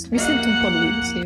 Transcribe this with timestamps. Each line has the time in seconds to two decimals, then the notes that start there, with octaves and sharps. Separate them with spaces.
0.13 A#3 F#5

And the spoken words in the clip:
Mi sento un po' lui, sì,